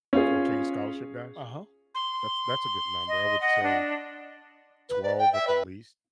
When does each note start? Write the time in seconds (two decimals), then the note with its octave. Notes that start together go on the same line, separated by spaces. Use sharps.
0.13 C#4 F4 G#4
1.95 C6
3.08 D#5
3.41 D#5 F#5
3.63 D4
4.89 B4
5.03 D5
5.18 G5
5.32 E5
5.47 B4